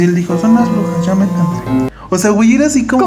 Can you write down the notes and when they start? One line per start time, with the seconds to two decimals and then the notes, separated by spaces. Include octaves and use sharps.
0.29 E3
0.59 F3
1.21 F3
1.51 B2
1.66 C3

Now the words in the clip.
Y él dijo, son las brujas, ya métanse. O sea, güey, era así como.